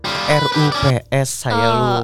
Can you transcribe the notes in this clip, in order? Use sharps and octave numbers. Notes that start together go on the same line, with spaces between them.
G3 F4
B4
G4 B4
C#4 D5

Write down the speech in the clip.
RUPS saya Oh.